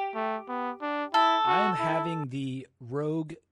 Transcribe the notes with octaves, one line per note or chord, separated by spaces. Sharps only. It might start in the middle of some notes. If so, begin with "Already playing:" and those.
Already playing: G4
A3
B3
D4
E4 A4
F#4
E4